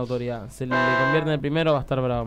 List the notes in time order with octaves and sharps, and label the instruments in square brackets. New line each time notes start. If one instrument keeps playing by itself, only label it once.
[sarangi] E3 [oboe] C5